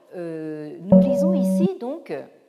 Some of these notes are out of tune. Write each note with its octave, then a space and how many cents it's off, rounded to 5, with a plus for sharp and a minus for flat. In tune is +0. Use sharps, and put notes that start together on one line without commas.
F#3 +35